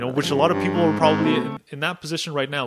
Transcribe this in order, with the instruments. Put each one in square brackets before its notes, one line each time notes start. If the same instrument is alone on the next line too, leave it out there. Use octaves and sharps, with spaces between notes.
[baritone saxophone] G2 [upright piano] F3
[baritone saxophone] G2 [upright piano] C#4
[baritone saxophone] G#2 [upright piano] A3
[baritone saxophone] G#2 [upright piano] C4
[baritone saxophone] B2 [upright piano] A3